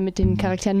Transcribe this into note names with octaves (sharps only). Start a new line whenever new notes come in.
G#2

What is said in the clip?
mit den Charakteren